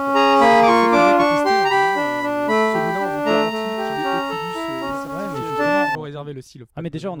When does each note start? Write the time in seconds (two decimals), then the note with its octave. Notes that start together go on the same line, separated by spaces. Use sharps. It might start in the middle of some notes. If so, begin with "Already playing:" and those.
Already playing: C#4
0.15 G#4 A#5
0.41 A#3 B5
0.63 D6
0.67 F4 C#6
0.92 D4 D6
1.19 D4 C#6
1.45 G4 C6
1.65 A#5
1.71 G4 B5
1.96 D4
2.23 D4
2.48 A3 B5
2.74 G4
3.00 D4
3.26 A3 A#5
3.52 A3
3.78 G4
4.04 C#4
4.30 A4
4.55 E4
4.81 C#4
5.07 C#4
5.34 A4
5.59 D4 A5